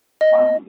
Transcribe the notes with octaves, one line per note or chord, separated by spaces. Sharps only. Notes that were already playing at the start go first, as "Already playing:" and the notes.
D#5